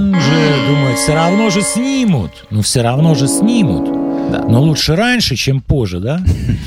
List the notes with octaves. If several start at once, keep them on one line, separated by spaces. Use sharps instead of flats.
C#4 A#4 D5 C6
D3 E3 G#3 B3 C#4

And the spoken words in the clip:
Ну, уже думает, все равно же снимут. Ну, все равно же снимут. Да. Но лучше раньше, чем позже, да?